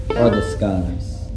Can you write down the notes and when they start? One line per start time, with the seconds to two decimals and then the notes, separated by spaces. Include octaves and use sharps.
0.10 A4
0.16 A#3
0.21 E4
0.27 G#3
0.33 A4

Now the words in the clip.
are the scholars